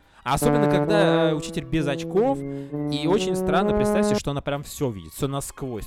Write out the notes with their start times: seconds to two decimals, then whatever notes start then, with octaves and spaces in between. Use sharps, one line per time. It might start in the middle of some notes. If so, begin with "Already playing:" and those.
0.42 D3
0.87 E3
1.79 E3
2.24 C#3
2.71 D3
3.16 F#3
3.61 G#3